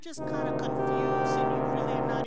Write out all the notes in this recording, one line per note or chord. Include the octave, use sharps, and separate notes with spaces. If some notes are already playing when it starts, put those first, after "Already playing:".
D2 C3 D#3 D#4
G4